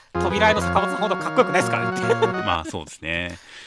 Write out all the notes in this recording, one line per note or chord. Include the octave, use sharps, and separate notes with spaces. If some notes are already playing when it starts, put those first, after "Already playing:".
F2 F4 G#4
G#4 B4
F2
B4 D#5
F2
C#5 F5
F#3 C#5 F5
F#3
D#3
F#3
A#2
F#3
F#5
A#2 C#5 F5
F#3
D#5 F#5